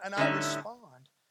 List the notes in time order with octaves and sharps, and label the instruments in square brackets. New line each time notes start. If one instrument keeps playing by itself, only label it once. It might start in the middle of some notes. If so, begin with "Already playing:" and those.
[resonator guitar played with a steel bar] A2 D3 G3 C#4 D#4 E5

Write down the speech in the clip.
And I respond.